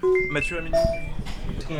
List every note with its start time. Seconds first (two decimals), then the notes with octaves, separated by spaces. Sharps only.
0.03 F#4
0.15 C7
0.41 E7
0.73 E5
0.93 D7